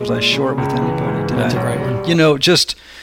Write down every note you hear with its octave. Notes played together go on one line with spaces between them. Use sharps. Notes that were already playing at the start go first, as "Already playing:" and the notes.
Already playing: G#3
A#2
C#3
C#2
E3
G#2
B2
B1
G3